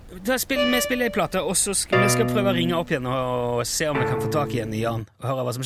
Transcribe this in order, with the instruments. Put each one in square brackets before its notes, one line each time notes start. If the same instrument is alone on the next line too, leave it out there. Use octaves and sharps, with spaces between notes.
[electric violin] D5
[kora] B2 D5 D#5 F5
[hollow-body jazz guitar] A2 C#3 A4 A5 B5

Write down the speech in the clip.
ta, spill, Vi spiller ei plate, og så skal, vi skal prøve å ringe opp igjen og, se om vi kan få tak igjen i Jan og høre hva som